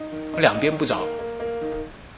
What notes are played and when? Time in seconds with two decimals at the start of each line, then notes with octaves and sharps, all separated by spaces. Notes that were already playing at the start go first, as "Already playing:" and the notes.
Already playing: D#4
0.12 D#3
0.34 D#4
0.55 D#4
0.76 D#3
0.98 A#3
1.19 A#3
1.40 A#3
1.61 D#3